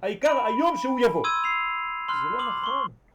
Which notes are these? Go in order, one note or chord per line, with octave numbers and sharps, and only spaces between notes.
B5 D7
C6 D#6 E6 G#6 D#7
C7 F7
C6 F6 F#6
C6 D6 D#6 F#7
C6 C#6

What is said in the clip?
העיקר היום שהוא יבוא. זה לא נכון.